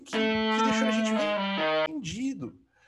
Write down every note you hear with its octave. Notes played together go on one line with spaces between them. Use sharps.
A3
G#3
G3
D#3